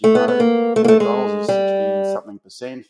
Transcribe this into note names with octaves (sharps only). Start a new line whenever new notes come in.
A3
B3
B3
A#3
A3
A#3
A3
G#3
G3